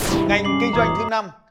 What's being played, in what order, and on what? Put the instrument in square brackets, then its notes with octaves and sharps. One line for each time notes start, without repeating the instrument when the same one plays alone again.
[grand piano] G2 C3 G#3 [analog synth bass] G3 [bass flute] E4
[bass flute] C#4 [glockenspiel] D6 C7 F#7
[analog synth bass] D#1 [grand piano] F#2 B2 G#6 [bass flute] E3 [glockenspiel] A#5 D#6